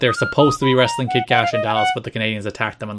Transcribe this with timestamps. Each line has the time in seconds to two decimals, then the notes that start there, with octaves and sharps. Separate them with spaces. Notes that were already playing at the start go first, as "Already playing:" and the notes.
0.08 D#6
0.16 F6
0.39 D#6
0.62 B5
0.77 B5
0.84 A#5
1.07 F#5
1.30 F#5
1.42 F5
1.52 D#5
1.66 G#5
1.75 F#5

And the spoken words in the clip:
They're supposed to be wrestling Kid Kash in Dallas, but the Canadians attack them and